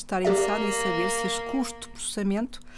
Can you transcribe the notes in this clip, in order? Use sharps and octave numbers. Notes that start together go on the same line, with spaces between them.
A#3 G4 D5 E5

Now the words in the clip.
estar interessado em saber se esse custo de processamento